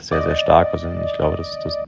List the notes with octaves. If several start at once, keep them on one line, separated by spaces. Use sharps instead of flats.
D5 D#5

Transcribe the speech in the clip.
sehr, sehr stark. Also ich glaube, dass, dass